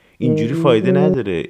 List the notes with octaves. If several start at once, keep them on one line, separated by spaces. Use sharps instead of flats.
D#3
E3
F#3